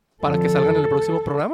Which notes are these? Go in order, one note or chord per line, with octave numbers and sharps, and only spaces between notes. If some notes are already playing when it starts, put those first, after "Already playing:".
F2 D3 F3 A4